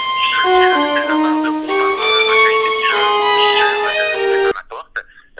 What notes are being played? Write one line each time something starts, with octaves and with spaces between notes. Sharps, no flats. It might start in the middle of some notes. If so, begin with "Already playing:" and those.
Already playing: C6
F#4
D4
D#4
G4 C#6
A4 D6
C#6
C#6
G#4 C6
B5
A5
D#5
G4 A#4